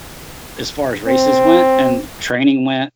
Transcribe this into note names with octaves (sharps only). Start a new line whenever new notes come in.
C4